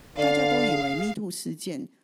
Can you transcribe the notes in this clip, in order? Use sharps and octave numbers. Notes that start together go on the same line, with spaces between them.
D3 D5 F5
G#4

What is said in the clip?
大家都以为 Me Too 事件。